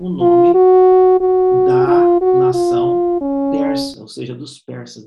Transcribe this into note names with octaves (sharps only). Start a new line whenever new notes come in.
F4
F#4
F#4
F4
F#4
F4
C#4